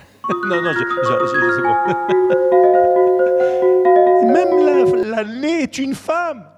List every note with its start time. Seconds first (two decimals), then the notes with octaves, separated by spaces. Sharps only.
0.24 C#6
0.31 F4 D#6
0.43 F#6
0.53 F4 A#6
0.65 G#6
0.76 F4 F6
0.91 D#6
0.97 C5
1.06 C#6
1.20 F4 D#6
1.34 G#6
1.42 F4
1.49 F6
1.64 F4 G#5
1.85 F4
2.09 F#4
2.30 C5
2.52 F#4 F5
2.64 D#5
2.74 C5 F5
2.96 F#4
3.19 C5
3.40 C5 F#5
3.62 F#4
3.85 F#4 F5
3.96 D#5
4.06 F#4 F5
4.28 C#5 F#5
4.52 F#4
4.74 F#4